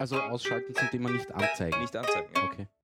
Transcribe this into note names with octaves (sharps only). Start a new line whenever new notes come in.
C#4 E4 G#4
G4
A#4 E5 G#5
G4
A#4 E5 G#5
C#4
G#4 D#5
C#4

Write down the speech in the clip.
Also ausschalten zum Thema nicht anzeigen. nicht anzeigen, ja. Okay.